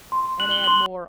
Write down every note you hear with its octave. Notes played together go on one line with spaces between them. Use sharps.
C6
F#6 F#7
G7
C6 F#7